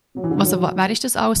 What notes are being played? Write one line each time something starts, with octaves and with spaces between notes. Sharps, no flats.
F#3
E3
D3
D#3
F#3